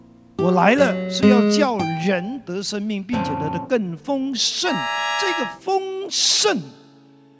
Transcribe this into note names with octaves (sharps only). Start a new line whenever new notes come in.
G4
F#3
G#3
G5
F#2 A#2 D3 F3 C4 C#4 A5
D5 E5 G#5 A#5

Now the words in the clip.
：“我来了，是要叫人得生命，并且得的更丰盛。”这个丰盛